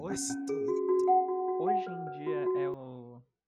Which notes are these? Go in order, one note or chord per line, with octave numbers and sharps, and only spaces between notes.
C#4
C#4
G#4
F#4
F#4
F#5
F#4
F#4
F#5
B4
B4
F#4
F#4